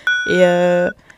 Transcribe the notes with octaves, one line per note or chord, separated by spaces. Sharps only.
F#6